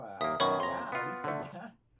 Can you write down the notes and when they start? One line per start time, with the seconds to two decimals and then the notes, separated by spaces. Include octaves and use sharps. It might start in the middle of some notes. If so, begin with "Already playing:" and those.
0.21 D#2 A#3 E5 D#6
0.40 F#2 B2 D#3 C#5 B5 C#6
0.60 F2 A#5 C6
0.92 B3 F4
1.24 D3 A3